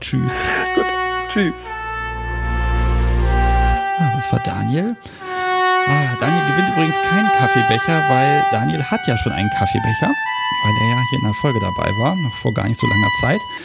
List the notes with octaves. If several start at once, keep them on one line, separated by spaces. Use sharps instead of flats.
F#4
A4
A4
G4
F#4
G4
G4
G4
G4
F#5
G5
A5
B5
B5
B5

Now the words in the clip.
Tschüss. Gut. Tschüss. Ah, das war Daniel. Ah, Daniel gewinnt übrigens keinen Kaffeebecher, weil Daniel hat ja schon einen Kaffeebecher weil er ja hier in der Folge dabei war, noch vor gar nicht so langer Zeit.